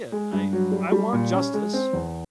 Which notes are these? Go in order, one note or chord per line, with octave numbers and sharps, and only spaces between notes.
G#3
G2
F#3
G3
G3
A#2
C#4
G#3
C4
E2